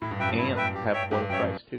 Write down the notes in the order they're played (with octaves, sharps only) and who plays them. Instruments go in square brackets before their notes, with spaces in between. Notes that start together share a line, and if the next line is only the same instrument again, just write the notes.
[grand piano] A2 [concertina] E4
[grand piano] G2
[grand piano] F#2 [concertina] B4 E5 G5
[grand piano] G2
[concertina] E4
B4 E5 G5
G4
C#5 E5 G5
[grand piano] G2 [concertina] G4
[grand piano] F#2 [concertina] C#5 E5 G5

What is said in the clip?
and have the blood of Christ too.